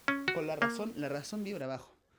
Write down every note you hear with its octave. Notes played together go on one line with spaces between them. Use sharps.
C#4
F#4
A#3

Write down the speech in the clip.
con la razón, la razón vibra abajo.